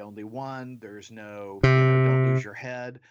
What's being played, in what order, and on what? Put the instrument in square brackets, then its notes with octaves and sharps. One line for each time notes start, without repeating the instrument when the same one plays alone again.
[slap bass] C3